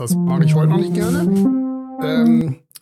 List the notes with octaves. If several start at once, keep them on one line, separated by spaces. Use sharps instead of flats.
F3
D#3
D#3
F3
F3
F3
G3
C4
C4
A#3